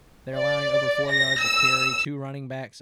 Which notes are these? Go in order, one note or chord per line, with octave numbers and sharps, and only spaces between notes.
D5
A#6
E6